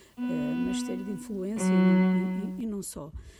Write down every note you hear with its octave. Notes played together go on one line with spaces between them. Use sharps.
B3
F#3